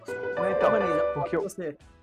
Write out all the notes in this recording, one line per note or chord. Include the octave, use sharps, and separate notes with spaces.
B4
B4
D5
C5
B4 D5
B4 D5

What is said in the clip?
Assim, não, então. Libanês, porque você.